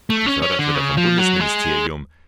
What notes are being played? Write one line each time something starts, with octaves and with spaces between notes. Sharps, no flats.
A3
C#4
C#4
D3
C#3
F3
F#3
G#3